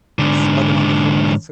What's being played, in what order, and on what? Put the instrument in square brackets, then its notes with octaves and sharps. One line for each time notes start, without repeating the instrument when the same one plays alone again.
[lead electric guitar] G#2 D3